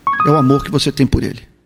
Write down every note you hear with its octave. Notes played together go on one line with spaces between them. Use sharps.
C#6
G#6
D#6